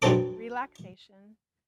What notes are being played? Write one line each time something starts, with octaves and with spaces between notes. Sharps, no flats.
G2 F#3 C4 A4 D6